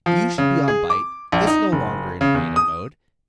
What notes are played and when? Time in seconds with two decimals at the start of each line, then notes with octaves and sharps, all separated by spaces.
0.06 F3
0.38 C#3
0.68 G#4
0.90 D6
1.32 A#1
1.47 D#4
1.72 F#1
2.21 C#3
2.34 E2
2.56 D#6